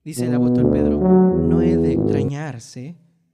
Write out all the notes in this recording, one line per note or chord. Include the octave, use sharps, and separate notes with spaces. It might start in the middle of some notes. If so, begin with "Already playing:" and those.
B2
D2
F#3
E2
G#1